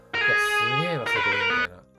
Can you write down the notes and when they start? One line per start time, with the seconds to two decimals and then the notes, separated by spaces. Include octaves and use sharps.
0.15 A#4
0.21 G#4
1.07 A#4
1.16 B4
1.24 A#4
1.32 B4
1.40 A#4
1.50 B3